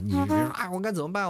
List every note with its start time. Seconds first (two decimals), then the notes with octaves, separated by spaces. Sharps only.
0.11 C#4
0.29 D#4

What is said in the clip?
你比如说啊，我该怎么办？